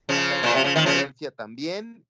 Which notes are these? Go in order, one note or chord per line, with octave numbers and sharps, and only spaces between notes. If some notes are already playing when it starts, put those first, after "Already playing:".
C#3 F3
A#2
C3
C#3
D#3
C#3 F3